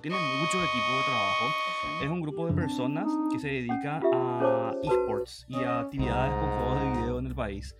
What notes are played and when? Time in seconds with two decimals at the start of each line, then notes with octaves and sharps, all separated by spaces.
0.11 D#5 C#6
2.29 G4
2.49 F#2 C#3 F3 D4
2.61 C4 A5
3.04 D#4
3.69 C#4 F#5
4.02 F4 G4 E5
4.40 C#4 G#4 C5 C#5 A5 D6
4.87 F#4 B4 A5
5.54 C#4 D#5
5.99 C2 G#2 D#4 F#5 A#5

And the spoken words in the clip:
Tiene muchos equipos de trabajo. Ok. Es un grupo de personas que se dedica a esports y a actividades con juegos de video en el país.